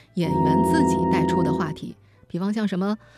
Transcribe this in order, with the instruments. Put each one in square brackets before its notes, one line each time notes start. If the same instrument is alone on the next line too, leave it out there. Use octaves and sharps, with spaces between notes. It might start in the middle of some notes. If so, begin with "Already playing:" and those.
[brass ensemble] G#1 F2 E3 F3 F#4 A#5